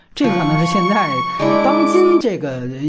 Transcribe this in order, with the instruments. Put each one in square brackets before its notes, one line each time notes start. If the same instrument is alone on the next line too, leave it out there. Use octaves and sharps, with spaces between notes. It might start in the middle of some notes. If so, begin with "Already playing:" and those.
[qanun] F3 [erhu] C#6
[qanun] G#3 D4 E4 [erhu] D6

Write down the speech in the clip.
这个可能是现在当今这个